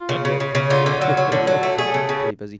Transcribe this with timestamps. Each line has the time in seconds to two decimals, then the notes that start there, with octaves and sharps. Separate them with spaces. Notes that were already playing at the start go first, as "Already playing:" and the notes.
Already playing: F4
0.09 C#3
0.25 C#3
0.40 C#3
0.55 C#3
0.70 D3 F4
0.86 D3
1.01 F#3
1.17 F#3
1.32 D3
1.47 F#3
1.63 A3
1.78 A3 G#4
1.94 C#3
2.09 C#3